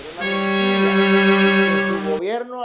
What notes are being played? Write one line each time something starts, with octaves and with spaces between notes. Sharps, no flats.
G3 C#5